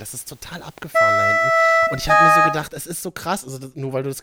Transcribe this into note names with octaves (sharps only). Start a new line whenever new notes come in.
E5
D#5 G#5